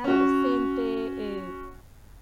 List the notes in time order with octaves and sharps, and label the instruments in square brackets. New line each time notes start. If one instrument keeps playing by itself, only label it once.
[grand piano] C#4 F#4